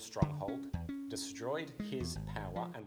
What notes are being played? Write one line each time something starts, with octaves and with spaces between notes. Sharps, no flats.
D3
C#4
E2
C#4
G#3
E2
G#1
F3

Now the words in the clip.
stronghold, destroyed his power, and